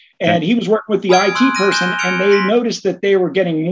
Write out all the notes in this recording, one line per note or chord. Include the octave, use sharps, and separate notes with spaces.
G#5 B5 D#6 F6 G#6 D7
C6 E6 F#6
F6 F#6 A#6 D#7
G#5 F#6 G6 E7 G7
E6 F6 G#6 C#7 D7 F7
C6 A#6 B6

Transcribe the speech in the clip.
and he was working with the IT person, and they noticed that they were getting